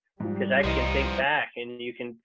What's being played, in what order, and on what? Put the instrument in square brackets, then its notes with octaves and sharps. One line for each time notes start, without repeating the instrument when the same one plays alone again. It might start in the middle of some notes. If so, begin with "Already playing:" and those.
[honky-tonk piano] G#2 F3 [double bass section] G3
[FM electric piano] C2 D#5 C6 [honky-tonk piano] E3 [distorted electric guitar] F3 D#4